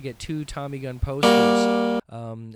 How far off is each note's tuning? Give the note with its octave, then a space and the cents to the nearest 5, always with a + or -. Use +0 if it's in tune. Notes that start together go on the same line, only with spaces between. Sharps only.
G3 +5 A#3 +15 F#4 +0